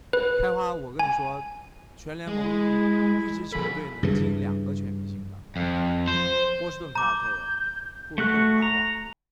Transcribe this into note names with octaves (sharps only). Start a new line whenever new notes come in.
B4
G#5
G#3
E4
F3 G#4 A4 B5
G2 C#3 E3
F2
C5
A#5 D6 G6
A3 F#4 F#6
A#5